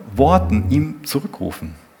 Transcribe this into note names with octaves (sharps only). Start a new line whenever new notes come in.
E2
F#2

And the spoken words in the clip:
Worten ihm zurückrufen.